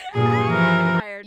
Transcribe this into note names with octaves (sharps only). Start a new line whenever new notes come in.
G2 A#2 G#4
E3 F3 A#4